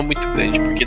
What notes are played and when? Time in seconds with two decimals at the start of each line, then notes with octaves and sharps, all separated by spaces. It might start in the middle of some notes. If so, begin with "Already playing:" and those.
0.16 F4
0.34 D2 C3 D#3
0.53 D#4